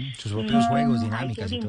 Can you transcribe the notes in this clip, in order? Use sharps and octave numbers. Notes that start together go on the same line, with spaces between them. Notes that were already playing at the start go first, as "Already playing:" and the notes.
A#3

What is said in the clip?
Sus propios pues, juegos, dinámicas y todo.